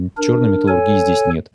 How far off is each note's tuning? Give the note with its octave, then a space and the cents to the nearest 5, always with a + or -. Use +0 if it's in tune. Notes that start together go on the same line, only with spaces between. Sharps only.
D4 +10 A#4 +0
A4 +0 C#5 +0 G#5 +0